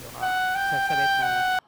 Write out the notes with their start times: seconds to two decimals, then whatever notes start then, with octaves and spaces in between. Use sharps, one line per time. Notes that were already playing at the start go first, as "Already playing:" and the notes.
0.22 F#5
0.55 G5
0.89 G5
1.22 F#5